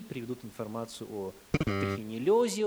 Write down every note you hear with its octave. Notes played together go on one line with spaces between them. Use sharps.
C#3
D#3
G2